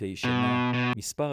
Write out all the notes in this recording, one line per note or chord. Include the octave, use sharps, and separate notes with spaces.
B2
B2